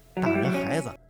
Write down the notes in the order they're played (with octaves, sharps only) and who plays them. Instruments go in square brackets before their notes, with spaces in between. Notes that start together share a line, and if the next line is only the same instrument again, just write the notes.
[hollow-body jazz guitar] F#3
E4
G3
F#3
C#4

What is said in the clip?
大人孩子